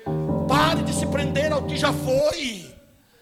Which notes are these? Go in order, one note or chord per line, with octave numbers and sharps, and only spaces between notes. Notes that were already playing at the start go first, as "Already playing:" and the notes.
D#2
F1
D3
F1
F1
D#2
D#2
D#2
D3